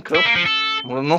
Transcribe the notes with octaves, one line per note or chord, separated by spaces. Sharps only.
E4
A#3
F3
A4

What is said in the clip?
campo. Não